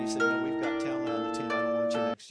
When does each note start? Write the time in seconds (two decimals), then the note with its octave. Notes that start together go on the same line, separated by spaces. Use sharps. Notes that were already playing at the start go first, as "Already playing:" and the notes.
Already playing: A2 D#4
0.20 A#4
0.63 D4
1.07 A#2 A4
1.50 D5
1.94 A#2 A4